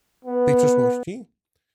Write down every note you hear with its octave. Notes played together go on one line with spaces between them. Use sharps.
B3